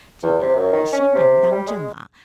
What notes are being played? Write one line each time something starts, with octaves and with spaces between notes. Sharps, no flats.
E2
C3
F#2
D#3
C#4
C3
G3
G#3